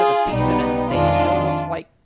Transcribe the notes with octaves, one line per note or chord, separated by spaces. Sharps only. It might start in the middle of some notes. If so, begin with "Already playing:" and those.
Already playing: F4 G#4
B1 B2 G3 B3 D#4
F2 D#3 G#3 D4 F4